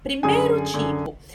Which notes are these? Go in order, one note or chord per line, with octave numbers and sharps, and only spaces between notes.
F#2 D3 G#4 G#5
F#2 D3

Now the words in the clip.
Primeiro tipo